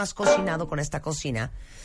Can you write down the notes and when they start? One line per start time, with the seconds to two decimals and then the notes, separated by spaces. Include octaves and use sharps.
0.23 A#3 D4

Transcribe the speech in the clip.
has cocinado con esta cocina?